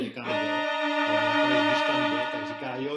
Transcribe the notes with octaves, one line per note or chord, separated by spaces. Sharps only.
D4 D#5 A#5